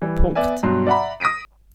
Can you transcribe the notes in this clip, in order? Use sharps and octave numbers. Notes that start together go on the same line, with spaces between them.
E3 G3
B3 D5 E5 G#5
G2 B2 F#3 C6
D5 E5 F#5 A#5 B5
D#6 A#6 B6 D7 D#7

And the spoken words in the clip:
Punkt.